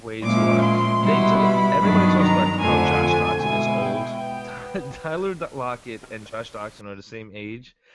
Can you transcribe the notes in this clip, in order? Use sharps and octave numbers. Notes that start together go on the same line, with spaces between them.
A#2 F3 G#3 C#4 E4 D6
C6
B2 G3 B3 E4
B5
G2 D#3 F#3 B3 D4
A#5
F2 D3 F3 A3 D4 G#5
B2 G#3 B3 E4 G#5
G5
B3 G5